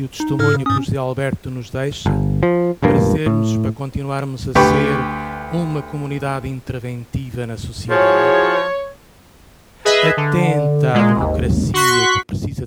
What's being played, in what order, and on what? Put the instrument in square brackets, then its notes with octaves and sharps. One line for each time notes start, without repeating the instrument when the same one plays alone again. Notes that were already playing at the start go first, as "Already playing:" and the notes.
[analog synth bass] D#4
[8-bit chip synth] A2 A4 F6
[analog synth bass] C#3
[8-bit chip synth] G#2 D#6 [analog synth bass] C#4
[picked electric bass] G1
F3
E1 A#1 G2 A#3
A2
[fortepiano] D2 G4 B4 G5 C#6
[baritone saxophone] F3 [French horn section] E4 F#4 G#4 [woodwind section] C#5
[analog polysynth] G#4 B4 D#5 E5
D3
A#2 G#3
G#1 D#2
F#4 C6 C#6 F#6 B6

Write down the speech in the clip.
e o testemunho que o José Alberto nos deixa, para sermos, para continuarmos a ser uma comunidade interventiva na sociedade, atenta à democracia que precisa